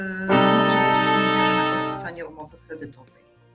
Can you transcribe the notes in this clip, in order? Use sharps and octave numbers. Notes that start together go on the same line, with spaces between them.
C3 G3 D#4 A4